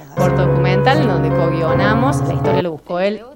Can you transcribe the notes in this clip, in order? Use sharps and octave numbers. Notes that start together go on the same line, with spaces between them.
C#2 C#3 F#3 C5
B4
B4
C#2 C#3 F#3
C5
E1 D#2 C#3 C5
C#3 A4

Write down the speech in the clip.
corto documental en donde co-guionamos. La historia lo buscó él.